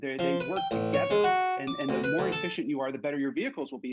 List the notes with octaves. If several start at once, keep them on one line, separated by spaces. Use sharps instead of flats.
F3
B4
G5
A1
C#5
G#3
F#4
D6
D2
B4
D2
A4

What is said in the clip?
They, they work together. And, and the more efficient you are, the better your vehicles will be.